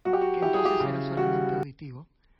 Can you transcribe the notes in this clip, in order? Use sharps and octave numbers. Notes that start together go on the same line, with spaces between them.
F#3 F#4
G4
F#4
E4 G4
G#4
G4
C#3
G3 F#4